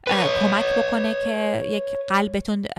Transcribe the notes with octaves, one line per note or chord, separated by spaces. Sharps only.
B4 C#5